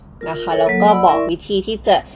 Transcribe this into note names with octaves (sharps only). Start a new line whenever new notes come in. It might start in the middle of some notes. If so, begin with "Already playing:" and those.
F4 A#4
A4 A#4 C#5
F#3 A#3 A4
D5 F#5 B5 E6
E4 A#4 D5 E5 C6 C#6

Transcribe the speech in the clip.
นะคะ แล้วก็บอกวิธีที่จะ